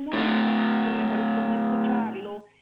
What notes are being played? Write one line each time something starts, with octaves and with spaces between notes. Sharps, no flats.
A2 D3